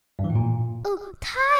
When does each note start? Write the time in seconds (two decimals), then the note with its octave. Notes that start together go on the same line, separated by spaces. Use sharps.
0.19 G2
0.24 E3
0.30 A2
0.35 A#2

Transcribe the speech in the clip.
哦，太